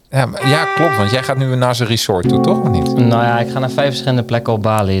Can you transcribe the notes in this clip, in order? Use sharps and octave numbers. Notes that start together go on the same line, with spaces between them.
G4
C3 A3 C4 F#4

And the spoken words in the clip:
Ja, maar- ja, klopt. Want jij gaat nu naar zijn resort toe, toch? Of niet? Nou ja, ik ga naar vijf verschillende plekken op Bali.